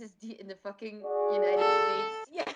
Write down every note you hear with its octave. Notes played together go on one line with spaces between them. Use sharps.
F#4 G#4 D5
A4